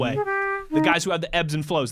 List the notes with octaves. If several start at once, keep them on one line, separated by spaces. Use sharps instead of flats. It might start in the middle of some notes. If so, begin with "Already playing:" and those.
G#4
G4
D#4